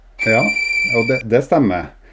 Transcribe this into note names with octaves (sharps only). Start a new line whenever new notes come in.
D7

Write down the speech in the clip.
ja, og det, det stemmer.